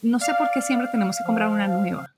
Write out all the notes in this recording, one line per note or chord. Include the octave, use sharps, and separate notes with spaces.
D5 F5
F3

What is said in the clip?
no sé por qué siempre tenemos que comprar una nueva.